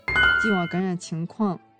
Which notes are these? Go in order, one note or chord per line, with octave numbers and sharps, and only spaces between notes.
C7
F#6
F6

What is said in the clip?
既往感染情况、